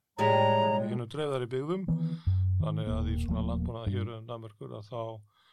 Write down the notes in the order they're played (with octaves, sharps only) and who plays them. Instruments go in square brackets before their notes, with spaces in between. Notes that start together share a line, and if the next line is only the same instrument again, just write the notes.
[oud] A2 G3 G#3 [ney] C#5 [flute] A#5
[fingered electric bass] D#3 E3 B3
F#2
D#3
D#1 A#3
D#1 F3 A3 A#3
G2